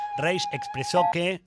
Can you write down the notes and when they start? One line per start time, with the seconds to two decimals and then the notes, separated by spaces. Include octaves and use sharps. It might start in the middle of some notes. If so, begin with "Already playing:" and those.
Already playing: G#5
0.34 G#5
0.96 F5 A5